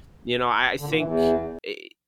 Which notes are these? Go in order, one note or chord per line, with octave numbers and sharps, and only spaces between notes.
D3
A#2
E3
E2